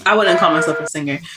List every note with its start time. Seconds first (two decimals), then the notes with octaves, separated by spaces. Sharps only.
0.24 E5
0.52 A#4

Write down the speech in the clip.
I wouldn't call myself a singer,